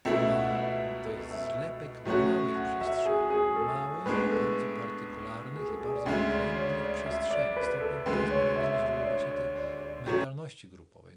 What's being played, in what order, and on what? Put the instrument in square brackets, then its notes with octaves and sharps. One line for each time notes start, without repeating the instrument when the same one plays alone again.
[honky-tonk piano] C#2 B2 A3 E4 [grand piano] E5
[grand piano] F#5
E5
A4
E5
[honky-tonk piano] A2 F#3 A3 C#4 F#4
[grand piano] F#5
E5
G#4
G#4
A4
[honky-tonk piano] A2 G#3 B3 D4 [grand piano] B4
[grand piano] A4
G#4
A4
G#4
D5
[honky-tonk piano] D2 C#3 G#3 [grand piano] E5
[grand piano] D5
C#5
D5
E5
D5
B4
A4
[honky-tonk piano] D2 D3 G#3 [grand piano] B4
[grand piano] C#5
E5
E5
D5
C#5
C#5
D5
D5
[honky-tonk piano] A2 F#3 A3 C#4